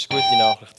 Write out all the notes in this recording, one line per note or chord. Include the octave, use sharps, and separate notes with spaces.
G5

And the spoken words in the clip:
ist eine gute Nachricht.